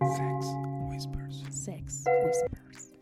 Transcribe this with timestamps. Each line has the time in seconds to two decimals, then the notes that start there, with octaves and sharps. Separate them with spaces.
0.01 C#3 F#4 F5 G#5
2.06 B4 F5 F#5